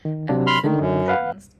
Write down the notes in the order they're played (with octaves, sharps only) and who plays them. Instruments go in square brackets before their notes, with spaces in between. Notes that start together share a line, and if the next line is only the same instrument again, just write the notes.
[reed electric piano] D#3
C3 F#3 D4
[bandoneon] B5 C6 F6
[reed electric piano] D3 D#4 [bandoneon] D#3
[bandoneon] F#2
[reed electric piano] B4 F5 F#5